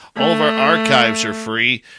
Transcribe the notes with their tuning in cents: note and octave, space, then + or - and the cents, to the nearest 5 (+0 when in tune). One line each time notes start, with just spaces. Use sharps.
A3 +10